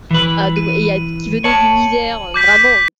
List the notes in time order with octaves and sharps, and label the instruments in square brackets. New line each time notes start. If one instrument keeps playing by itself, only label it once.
[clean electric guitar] E3 B4
[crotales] D#7
[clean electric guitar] C#5 A5 [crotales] F#7
[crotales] D6 G6 B6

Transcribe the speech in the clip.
donc, et qui venaient d'univers vraiment